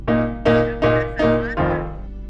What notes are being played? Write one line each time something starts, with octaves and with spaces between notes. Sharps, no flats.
A#2 A#3 D#4
A#2 A#3 D#4
A#2 A#3 D#4
A#2 A#3 D#4
F1 F2 D#3 C4 F4